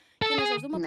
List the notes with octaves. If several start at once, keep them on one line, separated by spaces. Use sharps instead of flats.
A4
G#4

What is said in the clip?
και να σας δούμε Ναι.